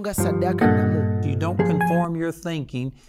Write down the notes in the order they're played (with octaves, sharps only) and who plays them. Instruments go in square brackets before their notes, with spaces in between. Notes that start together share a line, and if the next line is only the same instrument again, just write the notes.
[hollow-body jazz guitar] G2 F3
[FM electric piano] G2 A#2 [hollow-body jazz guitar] A4 D#5 F#5
[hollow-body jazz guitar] F3 G#4
[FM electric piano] G#5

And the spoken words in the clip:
nga saddaaka nnamu. you don't conform your thinking